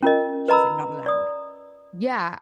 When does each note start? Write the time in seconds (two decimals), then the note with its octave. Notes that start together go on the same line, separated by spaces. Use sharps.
0.03 C#4 F4 A#4 D#5
0.48 B4 D#5 A#5 B5 E6
1.06 D5 D#6